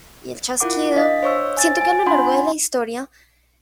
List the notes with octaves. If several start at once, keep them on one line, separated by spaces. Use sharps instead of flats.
E4 F4 A#4 F#5 D6
D4 D#5 F5 B6
C5 C#5 C#6 E6
G#5 A6
G#5 D7
D4 F4 F#5 G#5 B5 C6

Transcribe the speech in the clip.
y el chasquido. Siento que a lo largo de la historia